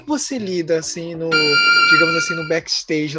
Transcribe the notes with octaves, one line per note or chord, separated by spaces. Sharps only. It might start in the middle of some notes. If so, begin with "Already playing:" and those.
F6 D7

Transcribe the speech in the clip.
que você lida, assim, no, digamos assim, no backstage